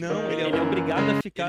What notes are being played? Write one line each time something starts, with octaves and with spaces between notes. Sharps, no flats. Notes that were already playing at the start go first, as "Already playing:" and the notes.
D#3 A#3 D#4
F#2 E3 A#3
C#3 G#3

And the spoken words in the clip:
Não, Ele, ele, ele é o- obrigado a ficar...